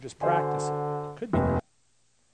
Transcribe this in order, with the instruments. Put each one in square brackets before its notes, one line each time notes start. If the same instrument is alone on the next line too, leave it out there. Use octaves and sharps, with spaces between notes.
[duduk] D3 [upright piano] F#4 C5 G#5
[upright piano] F1 D#2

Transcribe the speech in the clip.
just practice it. Could be that.